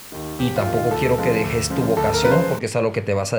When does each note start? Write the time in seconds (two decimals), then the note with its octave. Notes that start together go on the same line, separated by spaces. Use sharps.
0.12 D#2 D#3
0.39 E1 G4
0.56 F4
0.66 D#2 D#3
0.74 F4
0.91 D2 A4
1.17 C#3 F3 G#3
1.44 D2
1.70 C#3 F3 G#3
1.97 D2 A4
2.14 A#4
2.22 C#3 F3 G#3 B4
2.31 C5